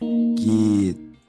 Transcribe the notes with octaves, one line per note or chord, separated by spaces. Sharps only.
A#3 D#4